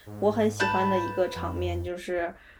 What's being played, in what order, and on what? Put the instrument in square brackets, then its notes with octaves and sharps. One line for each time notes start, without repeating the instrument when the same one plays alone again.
[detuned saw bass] G#2
[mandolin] B4 A5 G6
[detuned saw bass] F2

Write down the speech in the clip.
我很喜欢的一个场面就是，